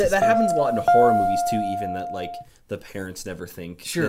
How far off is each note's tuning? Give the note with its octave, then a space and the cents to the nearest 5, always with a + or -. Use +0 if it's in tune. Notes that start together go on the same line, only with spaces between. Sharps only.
F5 -40
F5 +10